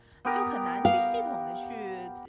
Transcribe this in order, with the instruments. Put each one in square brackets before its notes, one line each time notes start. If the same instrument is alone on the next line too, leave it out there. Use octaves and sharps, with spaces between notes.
[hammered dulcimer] B3 G4 A#4
[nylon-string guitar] F5